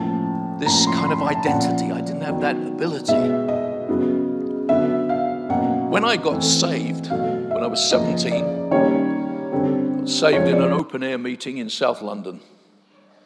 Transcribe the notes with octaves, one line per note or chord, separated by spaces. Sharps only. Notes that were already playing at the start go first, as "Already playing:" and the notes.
Already playing: A2 F3 A#3 C#4 A5
A2 F3 A#3 C#4 A#5
C6
C6
B5
A5
A#2 F3 A#3 C#4 F#5
D#3 F#3 B3
B2 G#3 B3 E5
D#5
C#3 F#3 B3
D3 F#3 B3 E5
F5
B2 F#3 A#3 C#4 F#5
E3 A3 C4
B2 F#3 A3 F5
E5
C#3 F3 A#3 C#4 D#5
D5
D#3 G3 A#3 C#4 C#5
D3 G3 C4
C#3 F3 G#3 C#5
D5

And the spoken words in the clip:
this kind of identity, I didn't have that ability. When I got saved, when I was 17, got saved in an open air meeting in South London.